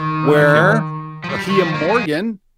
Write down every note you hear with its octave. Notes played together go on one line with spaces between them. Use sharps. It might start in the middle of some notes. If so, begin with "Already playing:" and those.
Already playing: D#3
F3
G3
D#3
F3
A#3
G#3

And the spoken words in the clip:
right, where Keya Morgan